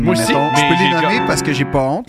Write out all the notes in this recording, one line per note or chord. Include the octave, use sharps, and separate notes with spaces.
E4
A#3 A5 E6 D#7
F5 B5
C#2 F#3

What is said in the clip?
Moi aussi, je mais peux les j'ai nommer parce que j'ai pas honte.